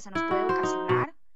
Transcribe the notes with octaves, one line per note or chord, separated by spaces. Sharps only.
E4
F#4
C5
D#4
B2